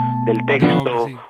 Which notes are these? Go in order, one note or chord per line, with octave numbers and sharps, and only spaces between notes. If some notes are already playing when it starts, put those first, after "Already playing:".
Already playing: B2 A3 A5
D3 F3 B3 D4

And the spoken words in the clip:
del texto obra, sí.